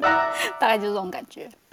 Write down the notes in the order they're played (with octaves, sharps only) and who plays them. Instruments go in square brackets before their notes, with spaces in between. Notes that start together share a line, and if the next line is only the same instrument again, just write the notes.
[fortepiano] D5 E5 F#5 A#5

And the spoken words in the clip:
大概就是这种感觉。